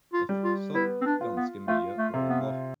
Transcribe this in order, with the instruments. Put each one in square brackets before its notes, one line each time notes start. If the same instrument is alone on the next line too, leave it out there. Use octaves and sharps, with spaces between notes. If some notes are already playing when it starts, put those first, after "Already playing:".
[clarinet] F4
[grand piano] G3
[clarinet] F4
[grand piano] B3 [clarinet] E4
[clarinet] C4
D4
[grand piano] F4
[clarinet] B3
[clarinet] A3 [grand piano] F4
[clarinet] A3
[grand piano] C3
[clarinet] B3